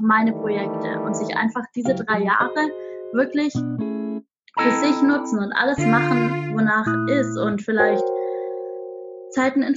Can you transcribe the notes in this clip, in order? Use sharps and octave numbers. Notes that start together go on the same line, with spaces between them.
D#3 E3 G3 A3
C#2 C3 F#3 E4 G4 F5
F#3 G#4
F#4 G#4 C5 D#5
B2 B3 D4
A3 C#4 E4 G#4
C4 E4 A4 D#5 A5 A#5
D3 F4
A#2 A3 E4 D#6 F#6
F#4 A#4 C5 C#5 G5